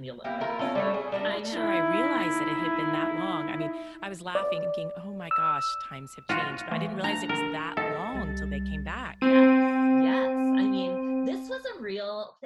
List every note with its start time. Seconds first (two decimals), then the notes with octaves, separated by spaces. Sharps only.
0.24 A#3 E4 G4
0.40 E4 F4 A#4
0.59 C#4 F4 A4
0.75 G3 A3 C#5
0.94 G#4
1.12 G3 A4 A#4
1.52 D#4 E4
4.35 D5
5.31 E6
6.29 F4 F#4 F5 A#6 D#7
6.71 E3 A3
7.04 D4 A#5
7.29 A#4
7.77 A4 D#5
8.13 C2 G3 A6
9.21 C4 D#7